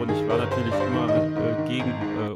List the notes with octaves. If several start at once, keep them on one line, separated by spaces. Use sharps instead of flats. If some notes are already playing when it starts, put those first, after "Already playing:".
Already playing: G2
D#3 G#4
G1 A#4
G1 C5
G2 D5
C5
D#3
D#5
D#3
G#2
D#3
G#1
G#2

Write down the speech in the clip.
Und ich war natürlich immer äh, gegen äh,